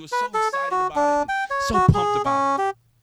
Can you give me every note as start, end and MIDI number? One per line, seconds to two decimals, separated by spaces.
0.12 0.26 71
0.34 0.48 69
0.53 0.69 73
0.71 0.87 66
0.96 1.22 62
1.29 1.44 79
1.50 1.70 73
1.74 1.86 66
1.94 2.22 68
2.25 2.56 61
2.58 2.70 67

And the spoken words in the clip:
was so excited about it and so pumped about it.